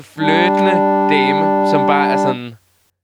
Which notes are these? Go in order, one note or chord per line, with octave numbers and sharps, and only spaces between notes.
G3 D4